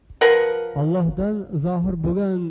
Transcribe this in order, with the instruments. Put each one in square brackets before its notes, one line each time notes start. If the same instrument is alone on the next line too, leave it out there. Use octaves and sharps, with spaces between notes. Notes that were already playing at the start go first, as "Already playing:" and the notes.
[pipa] F3 A#4 B4 F#5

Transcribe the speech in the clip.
Allohdan zohir bo'lgan